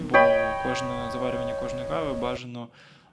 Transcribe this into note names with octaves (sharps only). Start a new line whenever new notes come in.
C#5 D#5 G5 B5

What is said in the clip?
Бо кожне заварювання кожної кави бажано